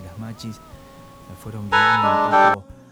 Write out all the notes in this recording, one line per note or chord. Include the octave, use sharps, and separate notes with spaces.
A4 B4 G#5 A#5
G#3 D4
G3 D4 A4 G5